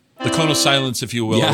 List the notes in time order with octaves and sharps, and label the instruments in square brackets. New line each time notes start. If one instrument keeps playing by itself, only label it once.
[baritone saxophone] C4 [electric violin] E4 [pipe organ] D5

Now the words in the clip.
The cone of silence, if you will, Yeah.